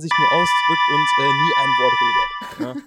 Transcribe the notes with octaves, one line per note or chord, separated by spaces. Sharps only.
B5 D6 A6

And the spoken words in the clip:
sich nur ausdrückt und äh, nie ein Wort redet. Ne?